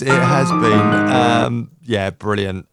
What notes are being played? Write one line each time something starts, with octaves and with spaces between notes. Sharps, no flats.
F3 F6
D#6
F3
D#6
D#3 D6
D6
G#2
D#6
D#3 F#6
A#3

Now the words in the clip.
It has been. Um, yeah, brilliant.